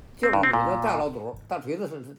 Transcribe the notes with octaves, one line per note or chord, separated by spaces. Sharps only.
C4
G2
C4
A#2